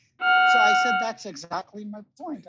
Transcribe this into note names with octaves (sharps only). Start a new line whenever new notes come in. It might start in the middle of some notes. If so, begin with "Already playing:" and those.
F#5 F6